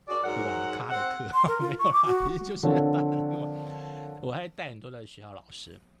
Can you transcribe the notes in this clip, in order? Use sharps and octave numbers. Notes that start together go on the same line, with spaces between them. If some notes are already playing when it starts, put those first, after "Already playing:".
F#4 G#4 A#4 D5
G#2 F#3 A#4 F#5
C4 F#5
C6
A#4
F4
C#6
D6
F#4
D3 F3 C4 D4 A#4 C#5